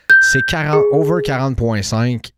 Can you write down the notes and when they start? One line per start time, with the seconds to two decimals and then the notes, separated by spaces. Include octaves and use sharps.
0.10 G6
0.73 G#4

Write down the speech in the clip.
C'est 40, over 40.5